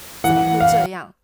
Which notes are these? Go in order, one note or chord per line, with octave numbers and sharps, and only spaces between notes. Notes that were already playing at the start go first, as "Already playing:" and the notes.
E3 F#5
F5